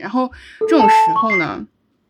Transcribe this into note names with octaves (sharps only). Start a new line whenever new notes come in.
A4
A5
C#6
C7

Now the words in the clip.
然后这种时候呢，